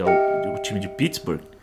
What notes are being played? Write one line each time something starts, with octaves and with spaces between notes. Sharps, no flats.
G4 D#5 E5 G5 F6 C#7